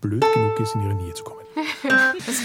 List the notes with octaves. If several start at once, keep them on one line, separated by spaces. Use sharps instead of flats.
A4
C4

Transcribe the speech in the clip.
blöd genug ist, in ihre Nähe zu kommen. das